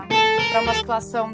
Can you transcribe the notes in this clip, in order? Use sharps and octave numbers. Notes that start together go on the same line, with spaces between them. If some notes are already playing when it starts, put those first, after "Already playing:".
A4
A#4
A4